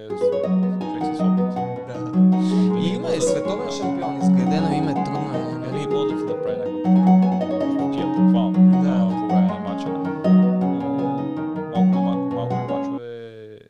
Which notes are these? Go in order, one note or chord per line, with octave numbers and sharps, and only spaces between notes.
G#4
B4
C#5
F#3 D#5
B3
D#4 G#5
D#3 F#5
F#3 D#5
B3
B2 F#5
B2
D#4
F#3
D#4 F#5
F#3 G#4
G#3
B3
D#4 B4
B4
D#3 C#5
G#3 C#5
C#4
C#3 F#5
C#3 F#5
F#3 F#5
D#4
F#5
C#3 G#5
F#5
C#3
G#5
G#3 F#5
D#4 F#5
D#3 D#5
D#3
G#3 G#4
D#4 G#4
D#3 G#4
D#3 B4
B3
D#4
F#3 F#5
G#5
F#3 F#5
B3 G#5
F#5
D#4 D#5
C#5
C#3 D#5
C#3 F#5
D#4 G#5
F#3
D#4
F#3
D#4 F#5
F#3
D#4 G#5
F#3 F#5
G#3 D#5
C#4
D#3
D#3
F#3 D#5
B3
C#3 F#5
C#3
B3 G#5
D#4
D#3
D#3
F#3 F#5
C#4 G#5
B2
B2
G#3 F#5
C#4 C#5